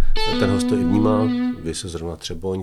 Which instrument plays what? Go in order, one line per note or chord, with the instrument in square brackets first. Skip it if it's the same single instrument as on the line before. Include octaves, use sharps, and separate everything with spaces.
[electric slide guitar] A4
B3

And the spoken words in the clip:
ten host to i vnímá. Vy se zrovna Třeboň,